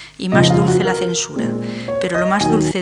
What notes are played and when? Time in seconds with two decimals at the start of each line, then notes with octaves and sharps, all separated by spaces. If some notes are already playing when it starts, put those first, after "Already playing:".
0.32 F2 C#3 F3 C4 D#5
0.50 F4
0.68 F#4
0.85 A#4
1.36 A#2 G#3 C4
1.88 C#5
2.14 D#5
2.40 D#2 D#3 F#3 G#5